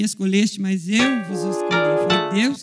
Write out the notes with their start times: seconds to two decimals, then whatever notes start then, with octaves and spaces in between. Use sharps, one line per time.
0.99 G4 C#5
1.30 D4 F4 G#4
1.71 A#4 D5
2.10 A3 F#5 A5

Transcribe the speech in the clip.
escolheste, mas eu vos escolhi. Foi Deus